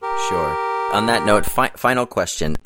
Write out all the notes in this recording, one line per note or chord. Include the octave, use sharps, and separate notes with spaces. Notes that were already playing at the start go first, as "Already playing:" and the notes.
G4 A#4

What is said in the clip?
Sure. On that note, fi- final question.